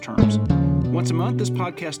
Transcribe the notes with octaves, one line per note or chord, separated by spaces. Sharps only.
G#2 G#3 A3
D#2 C#3 F3
B2